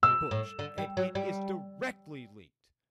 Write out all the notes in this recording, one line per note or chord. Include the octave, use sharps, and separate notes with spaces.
B2 E6
A2
D3
G3
F#3
G3